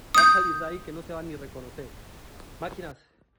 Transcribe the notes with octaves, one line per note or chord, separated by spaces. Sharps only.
D#6 G6